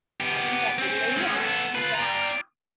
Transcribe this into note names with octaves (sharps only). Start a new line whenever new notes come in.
B3 G4
C4 C#4
G#3 C#4
B3 A4
F4 B4
D5 A#5